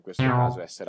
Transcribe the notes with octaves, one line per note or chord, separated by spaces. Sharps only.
C3
B2